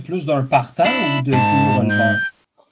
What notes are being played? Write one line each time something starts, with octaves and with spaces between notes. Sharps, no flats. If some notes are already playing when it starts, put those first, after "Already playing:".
D4 E4
G#2 A5
G6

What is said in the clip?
plus d'un partant ou de deux releveurs?